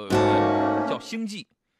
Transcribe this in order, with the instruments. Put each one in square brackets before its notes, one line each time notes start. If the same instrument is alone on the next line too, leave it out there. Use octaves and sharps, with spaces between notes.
[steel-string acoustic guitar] G#2 F#4 A5 [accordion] A3 A#3 C#4